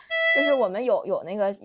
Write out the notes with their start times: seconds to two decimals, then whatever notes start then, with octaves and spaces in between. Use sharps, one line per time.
0.10 E5